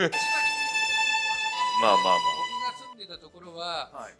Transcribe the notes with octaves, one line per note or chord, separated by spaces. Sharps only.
A5
B5